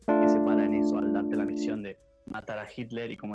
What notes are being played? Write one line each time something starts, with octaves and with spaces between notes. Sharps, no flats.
A3 D4 F4